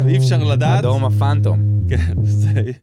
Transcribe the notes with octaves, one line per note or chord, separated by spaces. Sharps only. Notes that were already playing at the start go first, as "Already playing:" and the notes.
Already playing: C3
B2
G#2
B2
B2
D3
G#2
A2
G#2
F2
E2
F2
G#2